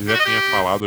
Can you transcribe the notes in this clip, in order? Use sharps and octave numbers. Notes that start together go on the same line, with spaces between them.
G4
F#4
D#5
G4